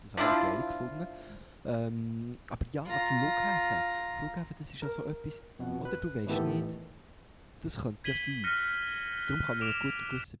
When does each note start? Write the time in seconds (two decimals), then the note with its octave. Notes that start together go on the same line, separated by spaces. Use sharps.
0.17 F3 D4 E4 F4
2.85 F4 A#5
4.82 A#4
5.59 F2 B2 F#5
5.85 B4 F#6
6.27 A2 D#3 E3 B3 G4 A4
8.04 G#6 B6 D#7 F#7 G7
8.44 F6 F#6 A#6 C#7 D#7 F#7
9.61 D6 D7 E7 F7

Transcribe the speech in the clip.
das alle geil gefunden. Ähm, aber ja, ein Flughafen, Flughafen, das ist ja so etwas, oder du weißt nicht, das könnte ja sein. Darum kann man mit gutem Gewissen